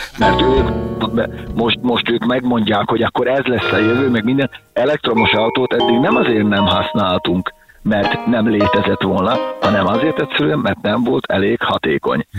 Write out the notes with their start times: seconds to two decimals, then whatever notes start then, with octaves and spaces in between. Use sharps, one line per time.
0.21 B1 D#3 F#3 C#5 A5
0.57 D2 A#2 A3
1.47 D3 G#3
3.62 G#2 D#3 G#3 F4
5.15 G4 A#4 A5 A#5 C#7 D7
5.80 F4 G4 D#5 G5 G#5 G7
6.08 D#4 F#4 A4 E7
6.57 D#5 A#5 F#7
8.03 A#3 G#4 G#5
8.60 B4 D#5
9.31 C4 D#4
9.62 A3 G4 D5 D#5
9.94 C4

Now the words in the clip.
mert ők most, most ők megmondják, hogy akkor ez lesz a jövő, meg minden. Elektromos autót eddig nem azért nem használtunk, mert nem létezett volna, hanem azért egyszerűen, mert nem volt elég hatékony.